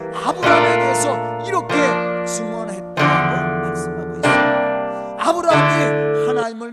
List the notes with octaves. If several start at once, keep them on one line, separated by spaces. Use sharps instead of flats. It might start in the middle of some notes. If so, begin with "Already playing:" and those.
Already playing: E3 G3 A#3
A#2 A3 D4 F4 A#4
F3 A#3 D4
E2 D3 F3
C3 G3 A#3 D4
D3 A3 E4